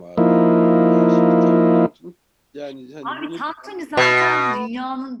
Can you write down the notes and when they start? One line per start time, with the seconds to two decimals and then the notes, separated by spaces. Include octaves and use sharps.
0.18 F3 A#3 D#4 E4
3.97 B2